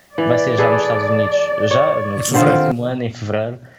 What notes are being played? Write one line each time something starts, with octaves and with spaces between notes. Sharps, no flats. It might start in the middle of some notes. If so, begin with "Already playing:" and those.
E3 D5
G#4 A4 B4
C#5
D3 D#3 C4 F4